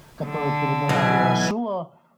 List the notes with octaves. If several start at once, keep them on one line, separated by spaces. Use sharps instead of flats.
D3
B1 B2 E3 G#5